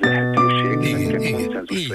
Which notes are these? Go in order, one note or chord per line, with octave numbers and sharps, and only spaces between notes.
B2 A6
B2 D6
D3
A3
B3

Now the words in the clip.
lehetőség, igen, nem kell igen, konszenzusra